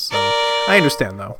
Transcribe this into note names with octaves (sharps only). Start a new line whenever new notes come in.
A#4 D5